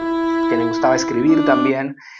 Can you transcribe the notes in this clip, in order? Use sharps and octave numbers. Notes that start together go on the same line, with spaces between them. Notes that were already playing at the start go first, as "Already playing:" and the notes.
Already playing: E4
D4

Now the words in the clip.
que le gustaba escribir también,